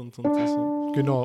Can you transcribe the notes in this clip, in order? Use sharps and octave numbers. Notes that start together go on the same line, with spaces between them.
D4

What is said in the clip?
Und, und das, genau.